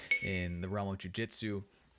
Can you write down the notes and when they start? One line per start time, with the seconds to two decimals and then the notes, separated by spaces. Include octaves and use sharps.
0.11 C#7